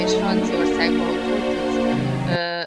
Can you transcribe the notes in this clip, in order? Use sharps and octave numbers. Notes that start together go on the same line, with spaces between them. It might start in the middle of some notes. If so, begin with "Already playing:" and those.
Already playing: F#3 A3 D#4 A4
A#3 D4 F#4 A#4
A#3 D4 F#4 C5
C3 D#3 F#3